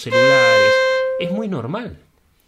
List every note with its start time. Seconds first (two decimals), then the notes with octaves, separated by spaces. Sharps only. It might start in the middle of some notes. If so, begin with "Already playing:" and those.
0.11 C5